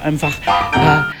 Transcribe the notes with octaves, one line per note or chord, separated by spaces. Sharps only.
E7
F5 G5 A5 B5 D6 D#6
D6
D#1 C3 F#5 A#5 G6 D7
F6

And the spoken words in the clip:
einfach äh,